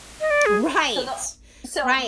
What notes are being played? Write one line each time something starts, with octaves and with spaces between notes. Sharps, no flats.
D#5
D5
G#4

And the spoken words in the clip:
Right. So, the, so right.